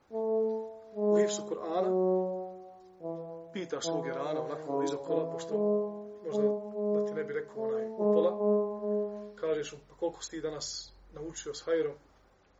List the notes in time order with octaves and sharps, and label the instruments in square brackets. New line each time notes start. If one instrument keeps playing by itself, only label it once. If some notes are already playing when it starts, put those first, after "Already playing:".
[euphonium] A3
G#3
F#3
E3
E3
D#3
C#3
E3
G#3
G#3
G#3
A3
G#3
G#3
G#3